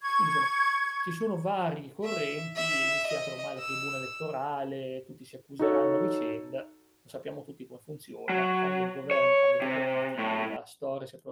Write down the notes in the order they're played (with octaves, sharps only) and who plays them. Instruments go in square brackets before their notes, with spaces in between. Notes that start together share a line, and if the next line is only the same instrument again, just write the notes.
[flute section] C#6 G#6
[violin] E5
E5
D#5
E6
[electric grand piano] D#4 F#4 A4 C#5
[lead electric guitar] F#3
C#5
C3
A2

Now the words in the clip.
Quindi, insomma, ci sono vari correnti, è iniziata ormai la tribuna elettorale, tutti si accuseranno a vicenda, lo sappiamo tutti come funziona, cambiano i governi, cambiano i partiti, la storia è sempre